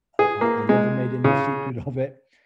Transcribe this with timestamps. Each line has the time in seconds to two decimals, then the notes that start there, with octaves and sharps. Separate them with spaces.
0.19 G#4
0.41 A#3
0.69 G#3
1.24 C#3